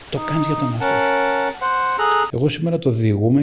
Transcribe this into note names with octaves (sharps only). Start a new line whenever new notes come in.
D#4
C#4 A#4 F#5 A5
C5 F#5
G#4 A4 A#5 F#6